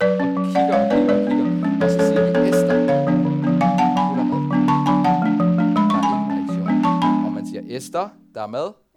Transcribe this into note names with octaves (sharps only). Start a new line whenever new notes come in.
F#3 B4 D5
C#4
F#3
C#4 D5 F#5
G#3 C#5 F5
B3 D4 B4 D5
G#3 B4 D5
B3 D4
F3
G#3 C#4
F3 A4 C#5
G#3 C#4 A4 C#5
F3 A4 C#5
B3 D4 A4 C#5
F3 A4 C#5
B3 D4 A4 C#5
D3 C#5 F5
F3 B3 D4
D3
F3 B3 D4
F#3 F5 G#5
B3 D4 F#5 A5
F#3 G#5 B5
B3 D4
D3
F#3 B3 D4
D3 A5 C#6
F#3 B3 D4 G#5 B5
F3 F#5 A5
A3 D4
F3
A3 D4
G#3 B5
C#4 C#6
G#5 B5
G#3
C#4
F3
G#3 B3 D4
F3 A5 C#6
G#3 B3 D4 G#5 B5